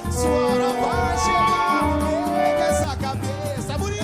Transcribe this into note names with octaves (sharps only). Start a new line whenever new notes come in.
B3
A#3 F#5
A5 C#6
D4 D#4
D5 F#5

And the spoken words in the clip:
Sua hora vai chegar. Pega essa cabeça, é bonito.